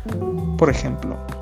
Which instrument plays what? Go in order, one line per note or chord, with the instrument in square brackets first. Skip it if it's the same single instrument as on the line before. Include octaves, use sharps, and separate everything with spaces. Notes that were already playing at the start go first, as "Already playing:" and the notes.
[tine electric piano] A3
F3
F#4
E3